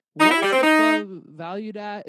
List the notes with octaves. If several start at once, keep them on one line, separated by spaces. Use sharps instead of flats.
D#4
E4
G3
C4
D#4